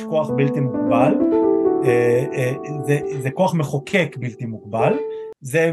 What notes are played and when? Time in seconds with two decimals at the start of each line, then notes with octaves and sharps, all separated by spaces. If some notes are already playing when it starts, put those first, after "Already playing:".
Already playing: A3
0.29 B3
0.74 D4
0.86 C4
0.98 D4
1.20 E4
1.32 A4
1.42 G4
1.65 F#4
1.86 F#4
3.00 G4
4.79 A4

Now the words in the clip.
כוח בלתי מוגבל, אה, אה, זה, זה כוח מחוקק בלתי מוגבל, זה